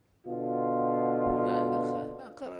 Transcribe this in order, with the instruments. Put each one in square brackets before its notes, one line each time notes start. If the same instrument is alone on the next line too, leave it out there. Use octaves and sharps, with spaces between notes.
[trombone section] B2 D3 F4